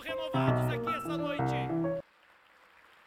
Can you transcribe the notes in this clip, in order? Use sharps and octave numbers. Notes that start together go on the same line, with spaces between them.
C5
C3
B1
A#3
E6
E3
D4
C2
E3
C#5